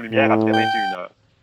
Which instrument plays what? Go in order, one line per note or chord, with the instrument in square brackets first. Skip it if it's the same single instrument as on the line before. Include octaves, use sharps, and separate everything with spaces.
[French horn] A2
[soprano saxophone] G5